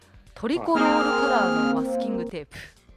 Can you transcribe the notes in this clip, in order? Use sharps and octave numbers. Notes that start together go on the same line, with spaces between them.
A#3 C4 G#4 F6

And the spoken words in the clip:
トリコロールカラーのマスキングテープ。